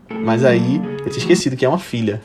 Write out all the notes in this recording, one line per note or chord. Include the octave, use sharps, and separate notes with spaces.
A2 A4
F#3 A#3 D4
C#3 G#4
G#4
E3 A3 F#4